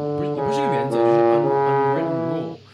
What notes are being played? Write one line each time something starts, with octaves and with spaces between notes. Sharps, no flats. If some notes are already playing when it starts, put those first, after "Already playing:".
Already playing: D3
C#3
A#2
C#3
E3